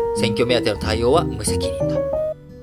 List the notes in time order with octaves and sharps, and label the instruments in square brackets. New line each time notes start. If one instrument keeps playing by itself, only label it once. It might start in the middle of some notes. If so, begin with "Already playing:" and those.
Already playing: [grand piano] A#4
G#2
E3
F2
C3 D#3
F2 A#4
C#5
C3 D#3 D5
C#5
D#5